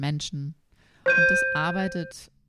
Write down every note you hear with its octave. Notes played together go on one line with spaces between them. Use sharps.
C5 G6 D#7